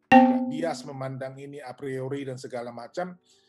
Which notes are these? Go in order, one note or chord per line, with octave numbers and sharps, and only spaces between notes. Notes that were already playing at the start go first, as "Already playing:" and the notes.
B3 C4 C5 G5